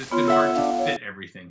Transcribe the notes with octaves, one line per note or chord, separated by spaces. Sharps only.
B3 F4 C#5 C6
A4 E5 F#5
D4 F5
C#5